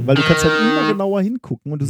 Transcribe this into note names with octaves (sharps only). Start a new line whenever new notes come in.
D#3